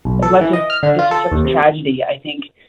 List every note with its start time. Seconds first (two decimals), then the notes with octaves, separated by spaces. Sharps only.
0.05 B1
0.22 A4
0.41 E3
0.53 D#5
0.70 F6
0.83 D3
0.99 F4
1.11 A4
1.32 D#2
1.45 C3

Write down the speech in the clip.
as much as this was such a tragedy, I think